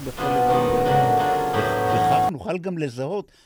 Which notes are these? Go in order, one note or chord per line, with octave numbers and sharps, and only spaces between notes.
B2 G3 B3 D4 F4
F#2 D#3 G#3 B3
D3 F#3 A#3 D4 F#4
C#3 F#3 A#3 D4 F4
A2 F#3 B3 E4 G4
E3 A3 C#4 F#4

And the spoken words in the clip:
בכל הריון והריון. וכ- וכך נוכל גם לזהות.